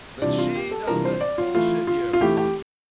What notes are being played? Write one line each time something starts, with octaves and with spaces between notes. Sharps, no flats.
C3 E3 G3 D4 F4 D5
F4
G4
A4
C3 E3 G3 D4 F4 A#4
C5
D5
F4
E3 A3 E4 F4
F4
F4
E3 A3 E4 G4
G4